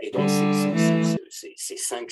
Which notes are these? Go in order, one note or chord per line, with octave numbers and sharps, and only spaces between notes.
D3 G3
E3 A3